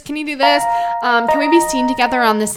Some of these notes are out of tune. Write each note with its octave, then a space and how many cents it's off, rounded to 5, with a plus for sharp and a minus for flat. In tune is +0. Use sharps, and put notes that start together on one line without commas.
F5 +0 A#5 +0
D#5 +0 A#5 +0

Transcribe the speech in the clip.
Can you do this? Um, can we be seen together on this?